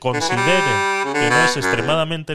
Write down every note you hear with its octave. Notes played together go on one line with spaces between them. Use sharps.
D3
E3
F#3
G3
C#3
D3
B2
F#2
E2